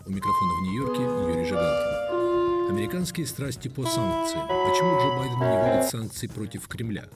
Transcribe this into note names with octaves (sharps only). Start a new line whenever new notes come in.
C6
B3 G#4
D5 F5
F4
E4
F#3 B5
F#2 C#4
C4